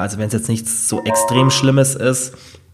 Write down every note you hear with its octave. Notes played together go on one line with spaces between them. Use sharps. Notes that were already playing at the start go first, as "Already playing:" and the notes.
E4 F#5
C#5 E5 A#5 C6
F4 C6 D6 D#6